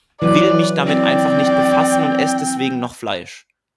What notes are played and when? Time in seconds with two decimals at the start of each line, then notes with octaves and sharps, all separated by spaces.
0.22 E3 F#3 B4 D5
0.86 C4 D5 G5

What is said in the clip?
will mich damit einfach nicht befassen und esse deswegen noch Fleisch.